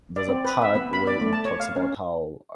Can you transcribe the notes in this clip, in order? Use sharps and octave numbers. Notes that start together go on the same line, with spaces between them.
D5
C4
B4
E5
B3
B5
D5
A3
A5
C#5
F5
C#4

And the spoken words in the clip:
there's a part where it talks about how